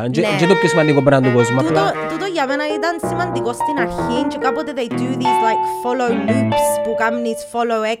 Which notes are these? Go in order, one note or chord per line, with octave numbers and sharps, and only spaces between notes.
B2
A#4
G#3
A#4
G2
D#3
C5
G#4
B1
A#2
A#5
F3
E2
D4
A#4
B2 E3
F#4 A5
G2 G3 C#4
A2 E5
D5 A5